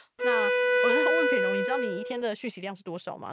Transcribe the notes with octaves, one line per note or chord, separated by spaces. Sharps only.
B4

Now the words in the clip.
那我要问品荣，你知道你一天的讯息量是多少吗？